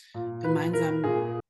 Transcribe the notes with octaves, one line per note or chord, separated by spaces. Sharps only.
A#2
B4
A#4
A#2 G#4